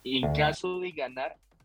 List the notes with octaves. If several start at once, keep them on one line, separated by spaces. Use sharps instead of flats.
D2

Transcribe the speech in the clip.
En caso de ganar,